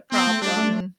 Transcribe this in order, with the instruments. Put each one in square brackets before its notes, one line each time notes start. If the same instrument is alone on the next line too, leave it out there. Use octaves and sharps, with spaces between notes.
[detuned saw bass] B3 [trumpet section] C4
[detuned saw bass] A3
[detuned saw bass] G3 [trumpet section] D4
[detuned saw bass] A3